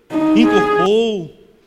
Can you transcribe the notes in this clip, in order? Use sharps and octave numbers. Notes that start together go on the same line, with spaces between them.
D#4
G#4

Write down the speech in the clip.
incorporou,